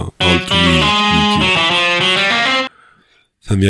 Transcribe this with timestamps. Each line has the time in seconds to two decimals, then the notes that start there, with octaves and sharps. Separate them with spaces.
0.21 F#3
0.51 G3
0.67 F#3
0.81 G#3
1.41 F#3
1.56 E3
1.71 F3
2.01 F#3
2.16 G3
2.30 A#3
2.45 C4